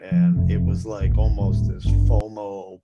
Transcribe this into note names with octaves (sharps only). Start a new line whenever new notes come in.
F3
E1 F2 C3
D1 A1
D1 G1 A2 G3
G#1 G2 C#4 D4